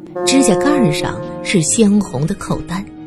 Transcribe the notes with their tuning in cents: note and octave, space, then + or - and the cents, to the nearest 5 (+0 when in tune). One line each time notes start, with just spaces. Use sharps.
F3 +30
F3 +15